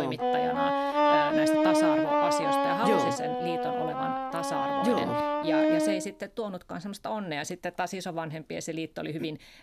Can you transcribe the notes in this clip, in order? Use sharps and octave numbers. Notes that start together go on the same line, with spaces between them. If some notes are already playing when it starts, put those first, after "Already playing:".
B3
C#4
D4
D#4
D4
C#4
C#4
B3
C4
C#4
D4
D#4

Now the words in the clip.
toimittajana näistä tasa-arvoasioista ja halusi Joo. sen liiton olevan tasa-arvoinen. Ja, ja se ei sitten tuonutkaan semmoista onnea. Sitten taas isovanhempien se liitto oli hyvin